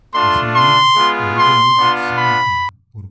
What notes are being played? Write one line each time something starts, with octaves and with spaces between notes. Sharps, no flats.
A3 D4 F4 C6
C6
G#3 B3 F4
C6
B3 D4 F4
B5